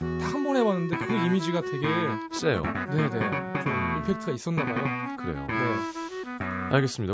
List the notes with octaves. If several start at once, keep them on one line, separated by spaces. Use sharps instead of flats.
E2 F#4
B2 E4
A2 F#4
B2
E4
F#4
E4
F#4
A2 E4
E4
E4
B3
A3
E2 A3
F#2 B3
F#3
A2 A3
F#3
A2
C#3
C#3
B2 A3
C#3 B3
B2
A2
B2
B3
C#4
B3
C#4
A2 E4
E4
F#4
B3
F#2 B3